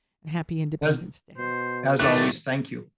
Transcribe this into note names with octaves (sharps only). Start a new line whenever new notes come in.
B2 C5
E2 D#3 A3 D5 F#6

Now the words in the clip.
And happy Independence as, Day. As always, thank you.